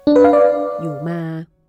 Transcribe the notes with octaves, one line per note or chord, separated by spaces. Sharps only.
D4
B4
F5
D5